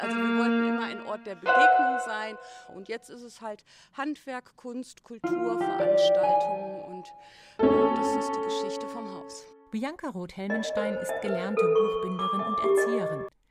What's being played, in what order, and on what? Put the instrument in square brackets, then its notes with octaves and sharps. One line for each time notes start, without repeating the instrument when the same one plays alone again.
[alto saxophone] A#3
[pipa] B4 C5 E5 F#5
[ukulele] F4
G4
D5
G#5
[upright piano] C#4 A4
[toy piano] D#5
C5
E5
B4
A4
C#6
D6
E5
G4
D#5